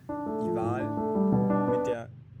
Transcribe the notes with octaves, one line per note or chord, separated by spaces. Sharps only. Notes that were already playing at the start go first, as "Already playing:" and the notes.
D4
A3
F3
A2
D4
A3
G3
B2
D4
B3